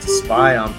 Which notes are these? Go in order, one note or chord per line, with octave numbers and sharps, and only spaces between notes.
G4
F4